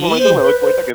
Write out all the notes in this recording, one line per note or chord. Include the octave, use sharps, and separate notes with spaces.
C5
B4
C5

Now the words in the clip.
momento me doy cuenta que